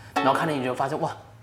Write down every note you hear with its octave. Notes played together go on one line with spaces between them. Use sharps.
C#4 F#4 A4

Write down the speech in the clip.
然后看了一眼就发现哇，